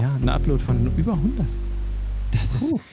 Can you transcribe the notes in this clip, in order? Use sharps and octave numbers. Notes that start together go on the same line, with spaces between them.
F1
D1
G1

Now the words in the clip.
ja, ein Upload von über 100. Das ist, Puh.